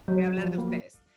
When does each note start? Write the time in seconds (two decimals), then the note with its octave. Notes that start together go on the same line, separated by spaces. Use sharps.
0.08 F#3
0.38 F3
0.58 A#3